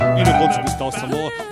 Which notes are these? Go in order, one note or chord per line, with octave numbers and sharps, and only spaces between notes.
B2 E5
G3 D4 F#5
G5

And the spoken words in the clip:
In na koncu bi stal samo